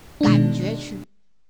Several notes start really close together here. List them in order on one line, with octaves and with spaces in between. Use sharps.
D4 G#3 B2 D#3